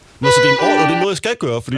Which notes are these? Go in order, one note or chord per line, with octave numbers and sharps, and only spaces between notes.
B4
D4 G4